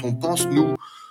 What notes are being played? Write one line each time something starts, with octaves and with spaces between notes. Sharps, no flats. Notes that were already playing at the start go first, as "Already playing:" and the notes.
Already playing: C3
C3 F3 F4
F4
C3 D#3 G4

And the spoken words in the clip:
on pense nous,